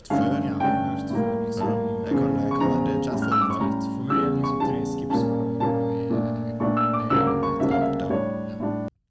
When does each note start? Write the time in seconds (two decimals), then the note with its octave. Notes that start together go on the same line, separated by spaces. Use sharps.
0.10 G2 D3 A3 C#4 F5
0.60 G2 D3 A3 C#4 G5
1.10 A2 G3 A#3
1.60 A2 G3 A#3 A5
2.10 E2 C#3 F3
2.51 C#6
2.60 E2 C#3 F3 A#5
3.10 A2 G3 C#4
3.22 F6
3.32 E6
3.41 D6
3.50 C#6
3.60 A2 G3 C#4 A#5
4.10 E2 C#3 G3 E6
4.44 C#6
4.60 E2 C#3 G3 A5
5.10 A#2 G3 A#3 C#4 A5
5.60 A#2 G3 A#3 C#4 A5
6.10 A#2 A3 D4
6.60 A#2 A3 D4 C#6
6.77 E6
6.93 D6
7.10 D2 C#3 G3 A#3 C#4 E6
7.27 D6
7.43 C#6
7.60 D2 C#3 G3 A#3 C#4 E5
7.71 F5
7.81 E5
8.10 A2 G3 D4 C#5
8.60 A2 G3 D4